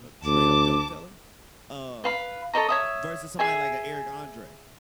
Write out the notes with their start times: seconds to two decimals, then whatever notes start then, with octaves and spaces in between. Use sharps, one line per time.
0.25 D2 A5 D6
2.04 B4 F5 B5
2.53 A4 C#5 D#5 A#5
2.69 C#5 E5 D#6
3.39 G#4 E5 G#5